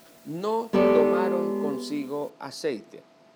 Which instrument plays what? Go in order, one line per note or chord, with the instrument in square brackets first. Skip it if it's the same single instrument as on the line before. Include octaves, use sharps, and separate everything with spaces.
[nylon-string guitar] G#3 B3 G4 A4 C#5 D5